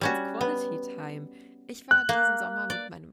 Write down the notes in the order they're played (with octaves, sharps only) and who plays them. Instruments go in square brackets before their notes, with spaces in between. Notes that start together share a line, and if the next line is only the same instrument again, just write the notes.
[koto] G3 C#4 F#4
B3
[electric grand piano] F#6
[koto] A#3
D5